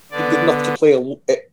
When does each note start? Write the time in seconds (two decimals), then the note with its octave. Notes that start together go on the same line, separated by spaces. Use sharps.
0.11 D3 B3 D5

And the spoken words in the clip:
been good enough to play, a-